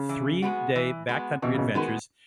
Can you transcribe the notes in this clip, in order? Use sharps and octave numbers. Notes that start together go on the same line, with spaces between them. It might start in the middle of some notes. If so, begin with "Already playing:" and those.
Already playing: C#3
E3
G#3 B3 F#4
E3
G#3 B3 F#4
B2 E3
C#3
B2
D#3 G#3 B3 F#4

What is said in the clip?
three day backcountry adventures